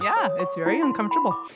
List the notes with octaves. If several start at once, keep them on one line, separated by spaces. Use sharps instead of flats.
D#6
C#5
C#6
E4
C6
B5
D6